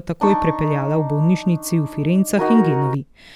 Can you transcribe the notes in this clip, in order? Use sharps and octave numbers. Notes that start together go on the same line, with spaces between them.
D4 D#4 C#6
D#4 F#4 A#4 G#5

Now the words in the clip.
takoj prepeljala v bolnišnici v Firencah in Genovi.